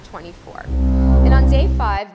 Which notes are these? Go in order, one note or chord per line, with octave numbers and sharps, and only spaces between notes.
C2